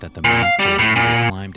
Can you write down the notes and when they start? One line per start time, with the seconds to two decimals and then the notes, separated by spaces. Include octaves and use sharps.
0.24 A#2
0.42 F5
0.59 G3
0.79 A2
0.96 A#2